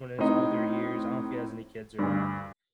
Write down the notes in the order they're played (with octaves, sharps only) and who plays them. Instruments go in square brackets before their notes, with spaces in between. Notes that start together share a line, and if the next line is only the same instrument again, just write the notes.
[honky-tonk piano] A2 C4 D#4
D2 G2